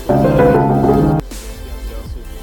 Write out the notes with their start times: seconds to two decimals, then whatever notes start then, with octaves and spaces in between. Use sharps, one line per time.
0.09 C#2 D5
0.23 D#3 C5
0.38 C#2 B4
0.54 C#2 A4
0.69 C#2
0.83 C#2
0.88 G#4
0.99 D#3